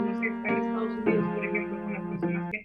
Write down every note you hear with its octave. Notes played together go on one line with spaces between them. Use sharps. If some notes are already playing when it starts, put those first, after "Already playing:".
Already playing: G3 A#3
G3 A#3
F3 G#3
F3